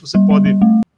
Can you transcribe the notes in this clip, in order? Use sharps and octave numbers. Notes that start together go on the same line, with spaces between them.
G3
G3
G3
A3